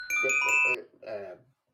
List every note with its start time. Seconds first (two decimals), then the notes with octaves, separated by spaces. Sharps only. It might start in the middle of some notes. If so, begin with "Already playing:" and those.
Already playing: F#6
0.10 D7
0.16 D#6
0.29 D#7
0.42 B5
0.49 E7